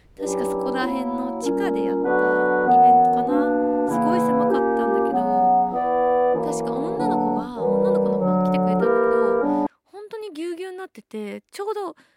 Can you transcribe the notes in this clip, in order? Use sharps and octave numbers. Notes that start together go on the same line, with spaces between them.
G2 F#3 C#4 E4 G4
F#3 A#3 E4
A#2 G3 C#4
D3 F#3 B3 F#4 B4
F#2 E3 B3
B2 A#3 D4
E2 C#3 E3 A#3 E4
A#2 A#3 C#4 G4
C#3 F#3 B3
E3 B3 E4 B4 D5
F#2 E3 A#3 E4
E2 D3 F#3 A#3 D4
F#2 E3 G3 B3
D2 D3 F#3
E3 A#3 E4 G4 A#4
C#3 G3 B3 D4